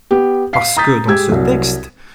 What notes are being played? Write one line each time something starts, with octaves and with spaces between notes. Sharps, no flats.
B3 G4
F5 B6 C7
A#5 D#6 G6 A6 B6
G#3 G4 E6 G#6
C2 F#3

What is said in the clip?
Parce que dans ce texte,